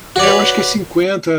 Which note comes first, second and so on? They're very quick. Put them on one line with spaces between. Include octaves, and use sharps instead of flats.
F#4 D5 C#5 B4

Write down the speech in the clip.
É, eu acho que é 50,